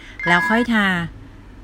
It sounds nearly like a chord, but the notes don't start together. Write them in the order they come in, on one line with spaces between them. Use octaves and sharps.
C7 G#6 B5